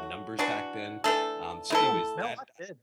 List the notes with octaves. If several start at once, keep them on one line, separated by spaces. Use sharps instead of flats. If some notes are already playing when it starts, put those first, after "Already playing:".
Already playing: F#3 A3 F#4
E3 D4 F#4
E3 A3 D4 A4
A3 E4 A4